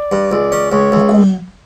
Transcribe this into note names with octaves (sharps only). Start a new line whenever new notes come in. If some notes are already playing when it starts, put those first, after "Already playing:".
Already playing: D5
G2
C#2
C#4
C#2 C#5
C#2